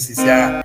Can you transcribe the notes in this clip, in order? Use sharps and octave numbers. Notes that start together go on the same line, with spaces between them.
D#3 C4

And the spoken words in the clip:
si sea